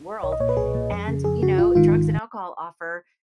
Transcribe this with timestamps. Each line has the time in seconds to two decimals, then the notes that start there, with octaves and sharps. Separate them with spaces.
0.23 B1 C#5
0.32 D#5
0.40 A#2 C#5
0.49 B4
0.57 B1 G#4
0.75 A#2
0.91 F2
1.08 C#3
1.24 F2 G#4
1.42 C#3 F#4
1.58 G#1 F4
1.75 G#2 D#3 F4
1.92 G#1